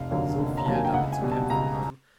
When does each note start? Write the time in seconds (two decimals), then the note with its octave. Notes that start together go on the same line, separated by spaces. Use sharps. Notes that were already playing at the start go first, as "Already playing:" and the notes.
Already playing: F1 F5
0.10 D#2 D3 F#3 A#3
0.38 F1
0.57 A#5
0.66 D#2 D3 F#3 A#3 A5
0.75 G#5
0.85 G5
0.94 C#2 F#5
1.12 G#5
1.22 B2 G3
1.32 A5
1.50 C#2 A#5